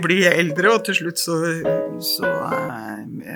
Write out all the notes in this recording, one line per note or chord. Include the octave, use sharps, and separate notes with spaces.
B4 C#5
C#5
C5
B4 C#5
D#4 G#4 B4 C#5 D#5
B4 C#5
C5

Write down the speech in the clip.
bli eldre, og til slutt så, så eh,